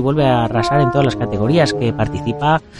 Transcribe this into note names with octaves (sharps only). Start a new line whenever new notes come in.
D#4
F4
G#2
D3